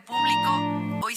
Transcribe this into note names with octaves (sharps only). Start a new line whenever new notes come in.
A2 F3 A3 D4 A#5